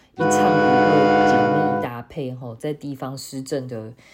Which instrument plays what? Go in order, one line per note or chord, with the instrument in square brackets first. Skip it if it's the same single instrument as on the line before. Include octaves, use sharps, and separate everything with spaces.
[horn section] G#2 D3 F#4 B4 F5 F#5